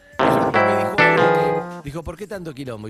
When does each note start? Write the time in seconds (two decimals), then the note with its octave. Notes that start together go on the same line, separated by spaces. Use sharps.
0.19 A1 D#2 C3
0.54 G#2 F#3 E4 G5
0.98 E3 D4 F#4 A4 E5
1.17 D#3 F3 G#4 B4